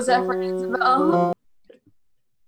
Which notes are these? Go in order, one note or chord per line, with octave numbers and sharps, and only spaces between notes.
F#3
F#3
F3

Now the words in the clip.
Zephyr and Isabel.